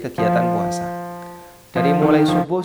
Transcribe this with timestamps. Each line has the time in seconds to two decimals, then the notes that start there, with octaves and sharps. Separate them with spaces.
0.18 F3
1.76 F3
2.02 D#3
2.28 F3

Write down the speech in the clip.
kegiatan puasa. Dari mulai subuh